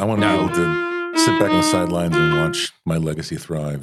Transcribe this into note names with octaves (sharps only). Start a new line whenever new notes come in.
D#4
F4
E4
D#4
F4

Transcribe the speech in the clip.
I want to No. be able to sit back on the sidelines and watch my legacy thrive.